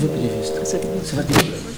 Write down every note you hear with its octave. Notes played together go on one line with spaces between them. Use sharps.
D#2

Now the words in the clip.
vou pedir vista. Você vai pedir